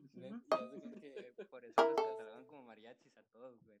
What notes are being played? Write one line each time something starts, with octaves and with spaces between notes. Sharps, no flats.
D#5
E4 A#4
A4